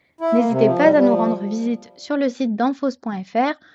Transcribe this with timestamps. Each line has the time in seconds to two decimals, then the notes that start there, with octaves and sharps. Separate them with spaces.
0.21 E4
0.36 A#3
0.50 C3
0.64 F3
0.79 G3
0.95 G3
1.09 F3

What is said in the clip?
N'hésitez pas à nous rendre visite sur le site danfoss.fr